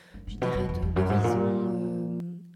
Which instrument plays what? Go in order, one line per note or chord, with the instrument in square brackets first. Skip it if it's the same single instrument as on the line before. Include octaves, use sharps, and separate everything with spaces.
[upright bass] F#2
G#2
B2
F#2
E2
E2
F#2
G#2
A#2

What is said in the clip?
je dirais, d'horizon euh,